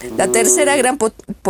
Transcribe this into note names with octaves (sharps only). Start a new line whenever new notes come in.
B2
A2
B2